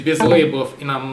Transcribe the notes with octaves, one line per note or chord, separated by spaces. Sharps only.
A3
B2
G3